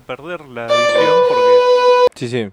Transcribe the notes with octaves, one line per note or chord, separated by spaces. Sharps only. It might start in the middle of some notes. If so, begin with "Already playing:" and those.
D5
B4
B4